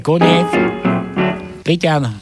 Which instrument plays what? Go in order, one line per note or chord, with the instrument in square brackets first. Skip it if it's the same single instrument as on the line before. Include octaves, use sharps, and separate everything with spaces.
[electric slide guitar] D3 G3 B3 D#4 [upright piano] G#4
[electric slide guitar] A2 F#3 A#3 C#4 F4
A#2 F#3 A3 C4
F#2 D3 F#3 A3 D4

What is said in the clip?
koniec. Peťan,